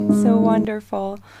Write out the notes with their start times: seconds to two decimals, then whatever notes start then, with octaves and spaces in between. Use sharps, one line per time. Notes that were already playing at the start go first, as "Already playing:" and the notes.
Already playing: G#2
0.09 G#3
0.25 G#2
0.42 E3